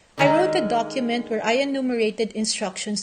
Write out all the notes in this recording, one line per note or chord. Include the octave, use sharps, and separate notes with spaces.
D3 D#3 G#3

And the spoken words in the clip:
I wrote a document where I enumerated instructions